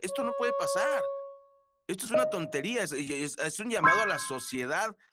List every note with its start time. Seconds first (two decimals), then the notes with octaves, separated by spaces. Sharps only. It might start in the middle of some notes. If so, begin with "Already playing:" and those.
0.10 C#5
2.14 D#5
3.84 C6 E6 G6 G#6 C#7